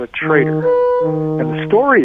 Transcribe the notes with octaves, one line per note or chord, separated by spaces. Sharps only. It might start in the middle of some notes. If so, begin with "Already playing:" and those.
D#3
B4
D#3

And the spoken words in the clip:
a traitor. And the story